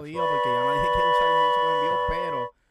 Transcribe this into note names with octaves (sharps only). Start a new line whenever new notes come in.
B4 D5 B5 C#6